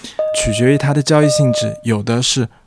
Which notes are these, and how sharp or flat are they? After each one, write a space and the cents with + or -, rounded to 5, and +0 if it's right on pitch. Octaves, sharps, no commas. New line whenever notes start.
D#5 -5
D#5 -45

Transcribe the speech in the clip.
取决于它的交易性质。有的是